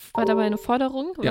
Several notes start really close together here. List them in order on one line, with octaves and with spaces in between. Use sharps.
A#5 D5 G4 A4